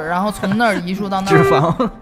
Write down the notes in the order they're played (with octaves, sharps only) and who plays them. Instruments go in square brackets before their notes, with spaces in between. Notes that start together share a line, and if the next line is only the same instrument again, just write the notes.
[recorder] G4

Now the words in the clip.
然后从那儿移出到那儿？脂肪。